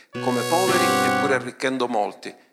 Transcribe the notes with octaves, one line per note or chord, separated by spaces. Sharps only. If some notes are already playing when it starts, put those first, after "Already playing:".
B2 C#5
G2 C4 F4 G4 E5 F#5